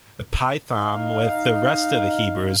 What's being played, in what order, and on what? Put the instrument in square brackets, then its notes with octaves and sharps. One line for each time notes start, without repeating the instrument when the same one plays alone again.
[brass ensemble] D#4 F5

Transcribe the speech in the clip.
Pithom with the rest of the Hebrews.